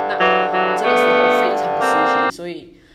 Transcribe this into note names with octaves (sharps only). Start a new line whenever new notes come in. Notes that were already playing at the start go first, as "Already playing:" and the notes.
Already playing: G2 D3
E3 F#3
E3 F#3
A3 B3
A#3 C4